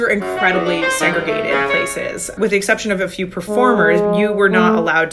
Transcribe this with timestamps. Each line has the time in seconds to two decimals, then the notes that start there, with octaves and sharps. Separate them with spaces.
0.20 F#2
0.36 F#4
0.52 E2
0.65 D4
0.82 C5
1.00 D#3
1.12 G2
1.27 A3
1.50 C#3
1.70 C#5
3.49 G#3
4.52 A3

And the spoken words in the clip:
were incredibly segregated places. With the exception of a few performers, you were not allowed